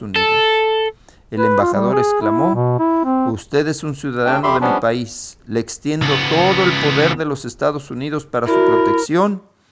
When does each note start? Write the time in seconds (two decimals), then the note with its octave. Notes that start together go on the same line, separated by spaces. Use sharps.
0.16 A4
1.38 B4
1.62 F4
1.74 G3
1.93 G#4
2.21 E4
2.54 B2
2.79 E4
3.04 C4
4.26 C3 A3 D4 G5
4.43 F2 G4 E5 B5 C6
4.61 F3 G3 B3 C#4 D4
6.02 C#2 B3
8.46 E4 F#4 A#4 D5 E5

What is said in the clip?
Unidos. El embajador exclamó, Usted es un ciudadano de mi país, le extiendo todo el poder de los Estados Unidos para su protección